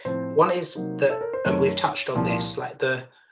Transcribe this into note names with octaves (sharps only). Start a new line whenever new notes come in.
A2 F3 C4 C5
C3 F#3 A#3 D#4
A4
A#4
C5
F#2 D#3 A3 C#5
C2 A#2 F3